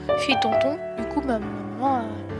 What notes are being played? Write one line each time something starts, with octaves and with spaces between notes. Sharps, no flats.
D5
G5
E5